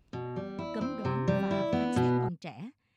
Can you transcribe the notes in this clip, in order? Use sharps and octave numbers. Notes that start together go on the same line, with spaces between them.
B2
G3
E4
C4
C3
G3
E4
B3
B2